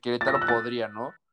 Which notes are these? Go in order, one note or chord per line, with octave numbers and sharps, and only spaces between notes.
A6
A#6
E6
F#6
A6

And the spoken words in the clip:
Querétaro podría, ¿no?